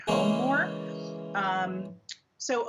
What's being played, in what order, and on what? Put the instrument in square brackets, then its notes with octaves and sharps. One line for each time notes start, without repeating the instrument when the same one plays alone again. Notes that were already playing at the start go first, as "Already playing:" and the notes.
[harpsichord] C#3 E3 G#3 A#3 C#4